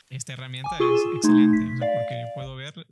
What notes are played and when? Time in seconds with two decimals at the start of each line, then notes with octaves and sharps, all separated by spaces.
0.64 G#5 D6
0.80 F4 G#4 C#6 E6 D#7 G7
0.95 E7
1.24 A3 D#4 C6 G#6
1.53 B6
1.81 D5 F5